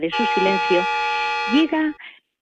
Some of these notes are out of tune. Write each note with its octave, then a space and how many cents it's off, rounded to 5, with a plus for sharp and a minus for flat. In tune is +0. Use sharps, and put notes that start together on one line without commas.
G4 +0 A#4 +25 G#5 +40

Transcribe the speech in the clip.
de su silencio, llega